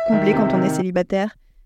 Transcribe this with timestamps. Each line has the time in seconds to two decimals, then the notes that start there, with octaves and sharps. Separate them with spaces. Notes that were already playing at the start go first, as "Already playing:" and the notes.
Already playing: E5
0.12 D#3
0.33 C3
0.53 D#3